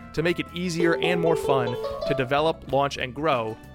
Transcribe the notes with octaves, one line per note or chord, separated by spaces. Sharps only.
G4 A4
F#4 G#4
G4 A4
A4
G#4 A#4
A4 B4
C#5 D#5
D5 E5